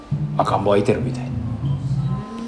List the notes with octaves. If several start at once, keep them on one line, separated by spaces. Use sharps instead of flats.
D3 D#3 G3 G#3
A#1
C3 B3
E1 A1 E2
F#2 C#3 E3
B1 C#3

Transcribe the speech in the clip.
赤ん坊はいてるみたい